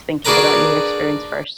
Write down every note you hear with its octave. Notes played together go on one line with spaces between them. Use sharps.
D4 F#4 G#4 A#4 B4 A#5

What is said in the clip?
thinking about user experience first.